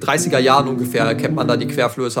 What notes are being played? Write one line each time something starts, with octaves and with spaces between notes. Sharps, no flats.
B2 F3
B2
B2 D3
D#3
B2 D3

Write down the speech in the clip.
30er Jahren ungefähr kennt man da die Querflöte.